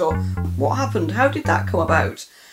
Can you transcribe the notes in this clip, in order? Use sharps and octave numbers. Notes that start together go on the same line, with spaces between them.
F2
F#2
F2
G#2
G2
F#2
F#2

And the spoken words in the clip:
Or what happened? How did that come about?